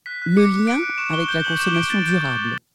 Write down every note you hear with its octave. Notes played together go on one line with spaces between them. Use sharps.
F#6 B6
F#6
D6 C#7
D6
F#6 D7
F#6
C#6 E7
C#6 G7
G6 G7
G6 F#7
D6 E7
D6 D7
G6 A6
G6
D6
D6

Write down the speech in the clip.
Le lien avec la consommation durable.